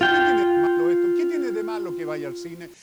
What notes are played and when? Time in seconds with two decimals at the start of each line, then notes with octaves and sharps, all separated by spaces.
0.01 F4 G5